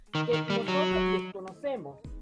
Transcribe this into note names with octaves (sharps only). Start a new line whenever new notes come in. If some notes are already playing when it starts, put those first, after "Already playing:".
D#3
D#3
G3
F#3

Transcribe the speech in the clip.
que nosotros desconocemos.